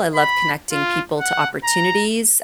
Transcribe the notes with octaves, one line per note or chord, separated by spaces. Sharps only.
B5
F4
F#5
A#5